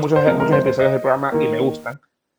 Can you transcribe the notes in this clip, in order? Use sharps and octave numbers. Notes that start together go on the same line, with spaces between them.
C5
C3 F3 G#3 A#4
A#4
C5
C5
D#5
D#3 A#3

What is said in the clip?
muchos, muchos episodios del programa y me gustan.